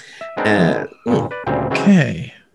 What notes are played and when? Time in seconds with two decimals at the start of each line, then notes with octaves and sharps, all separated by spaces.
0.21 E5
0.37 G#3 B3 C4 D4 D#4 A#4
1.07 G2 A#2
1.31 B4 D5
1.47 D2 A#2 C#3 G3 C4
1.70 C#3 E3 F#3 G#3 C4